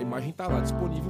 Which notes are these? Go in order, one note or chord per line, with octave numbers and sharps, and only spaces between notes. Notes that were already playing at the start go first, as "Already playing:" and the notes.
Already playing: C3 G3 F4 A4
C2 C3 A3